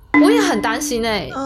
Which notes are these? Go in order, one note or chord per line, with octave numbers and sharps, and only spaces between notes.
D4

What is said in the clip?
我也很担心哎。